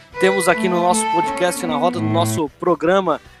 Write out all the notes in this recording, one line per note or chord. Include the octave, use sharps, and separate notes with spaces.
B4
A3
A4
C#4
B3
A2